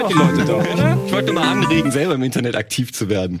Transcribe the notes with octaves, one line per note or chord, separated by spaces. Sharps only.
D5
F2 A4 C5
D3
F3
F3
C2
G3
C3
E3 C5
C3 B4 D5
D2
B4 D5
D2
E5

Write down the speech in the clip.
freut die Leute doch, oder? Ich wollte nur mal anregen, selber im Internet aktiv zu werden.